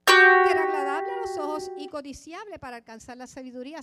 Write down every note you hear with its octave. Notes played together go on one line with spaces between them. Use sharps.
F#4 G4 G6